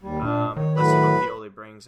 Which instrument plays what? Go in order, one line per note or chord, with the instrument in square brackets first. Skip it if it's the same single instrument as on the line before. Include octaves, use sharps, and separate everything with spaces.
[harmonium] D#2 G3
[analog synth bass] A#2 [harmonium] D4
[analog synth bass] D#3 [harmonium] C#5
[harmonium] A2 F#3 [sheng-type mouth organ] B4